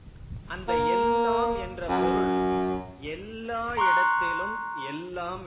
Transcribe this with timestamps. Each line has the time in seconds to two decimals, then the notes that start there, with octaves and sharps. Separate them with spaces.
0.68 A#3
1.88 F#2
3.77 A#5 C6 C#6 F#6